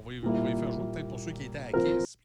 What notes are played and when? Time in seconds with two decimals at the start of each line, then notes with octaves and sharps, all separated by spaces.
0.23 A#2 G3 A#3 E4
1.74 F3 C4 F4 A#4